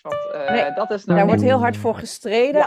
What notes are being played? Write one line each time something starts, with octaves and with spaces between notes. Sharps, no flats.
D5
F#5
F3
G#2